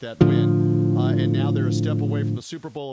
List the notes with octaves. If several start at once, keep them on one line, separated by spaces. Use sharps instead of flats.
A2 D3 F3